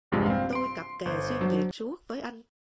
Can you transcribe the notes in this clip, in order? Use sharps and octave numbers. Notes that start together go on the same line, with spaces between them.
A#1 E2 G2 C3 G#3 F4
C4 F5
C6 D7
G1 C5
F#3 D4 C5